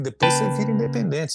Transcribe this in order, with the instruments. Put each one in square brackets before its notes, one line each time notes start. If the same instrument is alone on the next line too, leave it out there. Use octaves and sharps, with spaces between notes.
[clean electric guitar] C#3 A#3 [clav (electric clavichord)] B4 G5 A5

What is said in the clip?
Depois você vira independente.